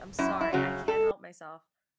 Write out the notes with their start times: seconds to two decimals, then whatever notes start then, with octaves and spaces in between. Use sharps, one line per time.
0.19 F#2 E4
0.41 E4
0.53 C#3 F#3 F#4
0.88 A4